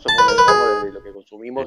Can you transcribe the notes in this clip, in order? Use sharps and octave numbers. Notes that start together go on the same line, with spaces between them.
A5
B4
A#4
B4
G#4